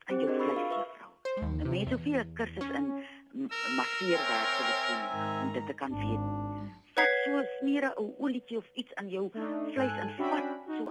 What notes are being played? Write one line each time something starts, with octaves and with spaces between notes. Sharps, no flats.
C4 G4 C5
D4 F#4 G#4 A#4 D#5
B5 C#6 E6 A6 C7
F4 F5
B4 E5 F5 C#6 E6
C5
D#2
C3
E2
C#4
A#4 E6
C4 C#5 E5 G5 G#5 C6
G#2 D#3 A#5
G#1 D4
B4 C#5 F#5 G#6 B6 C7
A3 D4 D#4
G#2 A4 G#5 F#6
C#4 D4 F#4 E5 G5 B5
D#4 F#4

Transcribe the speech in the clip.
aan jou vleis juffrou. Mm. 'n Mens hoef nie 'n kursus in masseerwerk te loop doen om dit te kan weet nie. Vat so smeer 'n ou olietjie of iets aan jou vleis en vat so